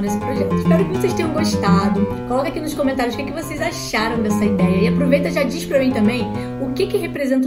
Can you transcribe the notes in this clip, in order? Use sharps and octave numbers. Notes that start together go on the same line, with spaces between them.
G#2 G#3
G#2 G#3
G2 G3
F2 F3
F2 F3
D#2 D#3
B2
G#2
B2
G#2 G#3
G2 G3
F2 F3
G#2 G#3
G2 G3
B2
B2
G#2
G#2
B2
C3
B2
C3
D#2 D#3
G2 G3
G#2 G#3
G2 G3
F2 F3
B2
G#2
B2
G#2
B2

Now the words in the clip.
nesse projeto. Espero que vocês tenham gostado. Coloca aqui nos comentários o que, vocês acharam dessa ideia. E aproveita e já diz para mim também o que, que representa